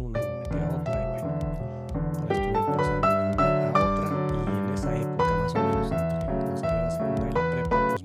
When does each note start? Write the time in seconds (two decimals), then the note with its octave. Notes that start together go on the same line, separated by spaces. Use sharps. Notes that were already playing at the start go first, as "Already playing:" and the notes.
0.14 E1 D5
0.50 E2 D3
0.86 E1 E5
1.22 E2 D3
1.59 E1
1.94 E2 D3
2.30 G2 G4 G5
2.55 A4 A5
2.67 D3 F#3
2.79 B4 B5
3.03 G2 E5 E6
3.38 D3 F#3 E5 E6
3.75 G2 D5 D6
4.11 D3 F#3
4.47 G2
4.83 D3 F#3
5.19 E2 B4 B5
5.55 C#3 F#3 A3 A4 A5
5.91 E2 E5
6.28 C#3 F#3 A3
6.63 E2 E5
7.00 C#3 F#3 A3
7.35 E2 B4 B5
7.71 C#3 F#3 A3 B4 B5